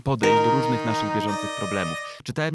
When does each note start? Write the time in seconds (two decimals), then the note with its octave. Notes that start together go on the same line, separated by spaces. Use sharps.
0.23 D#3 D#4 A#4
1.27 D5 D#5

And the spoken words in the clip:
podejść do różnych naszych bieżących problemów. Czytałem